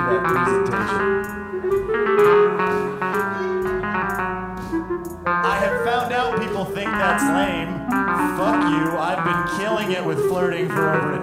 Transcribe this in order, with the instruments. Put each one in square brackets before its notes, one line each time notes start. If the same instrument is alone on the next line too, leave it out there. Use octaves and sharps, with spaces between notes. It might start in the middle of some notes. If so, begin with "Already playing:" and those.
Already playing: [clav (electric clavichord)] F3
[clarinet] F#4
[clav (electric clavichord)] E3 [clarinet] F#4
[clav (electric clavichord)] F3
[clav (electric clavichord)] F#3 [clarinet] G4
[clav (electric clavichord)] G3
G#3
[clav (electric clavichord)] G3 [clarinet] G#4
[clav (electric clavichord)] G#3 [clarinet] G4
[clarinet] F#4
F#4
G4
A4
[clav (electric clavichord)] A#3 [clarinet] G#4
[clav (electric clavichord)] A3 [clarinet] G4
[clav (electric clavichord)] E3 [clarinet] G#4
[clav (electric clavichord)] F3
F#3
F#3
F#3
[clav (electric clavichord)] G3 [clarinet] G#4
[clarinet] F#4
[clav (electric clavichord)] G#3
G#3
F#3
G3
F#3
[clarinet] E4
F4
[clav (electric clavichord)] F3 [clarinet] C5
[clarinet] A#4
D5
B4
A#4
B4
A#4
[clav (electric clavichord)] F#3 [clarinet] A4
[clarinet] G#4
G4
[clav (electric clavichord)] A3 [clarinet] D#4
[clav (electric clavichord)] G#3
G3
G#3
[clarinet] C#4
B3
[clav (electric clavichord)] G3 [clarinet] C4
[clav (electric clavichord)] F3
[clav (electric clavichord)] F#3 [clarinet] D4
[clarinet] D#4
[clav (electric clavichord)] F3 [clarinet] D4
[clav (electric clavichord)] F#3
F3
F3
E3
F3
[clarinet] D#4
F4
F#4
G4
G#4
G4
G4
F#4
[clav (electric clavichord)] G#3
[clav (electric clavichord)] G3 [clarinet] G4
[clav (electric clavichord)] F#3 [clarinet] B4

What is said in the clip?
that presentation." I have found out people think that's lame. Fuck you, I've been killing it with flirting for over a